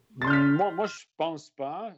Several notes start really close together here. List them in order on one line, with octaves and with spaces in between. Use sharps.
A6 C6 G6 F6 B6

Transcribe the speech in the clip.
Mm, Moi, moi, je pense pas.